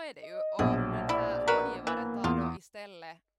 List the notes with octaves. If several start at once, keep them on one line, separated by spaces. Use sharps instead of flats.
D#5
A#1 B2 F#3 G#4
E4 D5
F#4 A#4 B4
E3 A#3
E2 F4